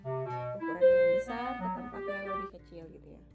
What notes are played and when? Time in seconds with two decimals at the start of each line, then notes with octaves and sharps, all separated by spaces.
0.04 C3
0.25 B2
0.59 E4
0.81 C5
1.27 B3
1.60 F#3
1.75 B3
1.93 G4
2.08 D5
2.26 G4